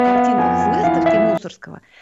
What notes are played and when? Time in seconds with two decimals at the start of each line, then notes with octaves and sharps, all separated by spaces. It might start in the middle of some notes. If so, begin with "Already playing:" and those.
Already playing: B3 E5
0.15 F5
0.38 F2 G#5
0.60 G#5
0.83 E3 F5
1.06 E5